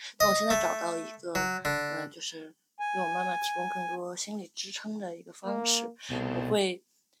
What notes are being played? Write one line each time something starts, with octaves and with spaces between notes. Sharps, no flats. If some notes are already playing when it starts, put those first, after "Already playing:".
D#5
A3
F#3
D3
G#5
A#3
C2 B2 A4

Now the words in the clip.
但我现在找到一个，嗯，就是给我妈妈提供更多心理支撑的一个方式，我会。